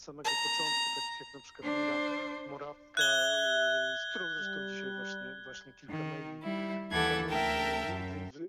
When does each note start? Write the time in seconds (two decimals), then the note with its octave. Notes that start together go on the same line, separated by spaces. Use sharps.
0.25 A#5
1.63 D4 C5
2.97 E5 F#6 G#6 G7
4.40 G3
5.90 D#3
6.42 G3 E4
6.91 D#2 E3 A4 F#5 D6 G#6
7.28 D2 A#4 E5 G5 A5
7.87 F#2